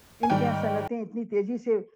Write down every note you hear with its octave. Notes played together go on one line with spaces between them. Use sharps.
G#5
G#2 D#3 G3 G5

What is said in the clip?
ان کے یہاں صنعتیں اتنی تیزی سے